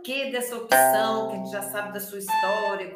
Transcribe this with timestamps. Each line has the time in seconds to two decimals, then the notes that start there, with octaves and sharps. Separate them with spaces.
0.72 C3
2.28 A5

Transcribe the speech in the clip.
que dessa opção, que a gente já sabe da sua história,